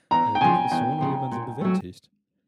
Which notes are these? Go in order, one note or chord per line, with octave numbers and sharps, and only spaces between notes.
E2 A#5
G5
C#3 F3 G#5
E2 G5
C#3 F3
A#2
F#3 A3